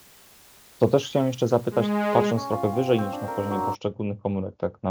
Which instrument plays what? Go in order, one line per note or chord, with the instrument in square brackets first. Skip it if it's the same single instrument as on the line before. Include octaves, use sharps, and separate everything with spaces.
[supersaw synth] G#3
[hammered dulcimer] C#4
F4
G5
C4
D4
A#4
F#3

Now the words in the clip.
To też chciałem jeszcze zapytać, patrząc trochę wyżej niż na poziomie poszczególnych komórek, tak na